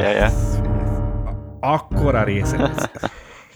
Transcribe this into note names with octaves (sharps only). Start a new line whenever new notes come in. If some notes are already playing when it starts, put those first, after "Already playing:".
E1 A1 D2 G#2
A#1 G2 C3 C#4
C3 D#3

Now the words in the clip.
yeah. Figyelj, akkora része.